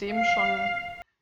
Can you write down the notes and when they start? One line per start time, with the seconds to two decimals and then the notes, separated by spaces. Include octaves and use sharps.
0.13 F5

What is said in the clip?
dem schon